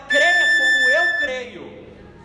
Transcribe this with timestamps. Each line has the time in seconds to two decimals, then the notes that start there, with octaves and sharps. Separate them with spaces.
0.10 A6